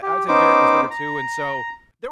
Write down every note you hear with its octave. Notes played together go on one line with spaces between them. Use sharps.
G4
B3 C#4 D#4 C5 D6
A#5